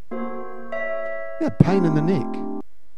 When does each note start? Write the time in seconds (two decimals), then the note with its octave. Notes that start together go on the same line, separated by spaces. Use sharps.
0.11 A#3 F#4 A4 C5
0.72 C#5 E5
1.64 A3 C4 D4 D#4 F4 G4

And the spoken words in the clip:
Yeah, pain in the neck.